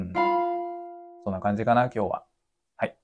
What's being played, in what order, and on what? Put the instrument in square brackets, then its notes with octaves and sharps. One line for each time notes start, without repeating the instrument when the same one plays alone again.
[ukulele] F4 F5 B5